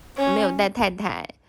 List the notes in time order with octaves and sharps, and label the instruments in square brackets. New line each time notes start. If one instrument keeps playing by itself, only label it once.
[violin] C#4 [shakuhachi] C#5